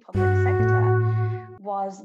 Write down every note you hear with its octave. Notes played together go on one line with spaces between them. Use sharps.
G2 F#4
A2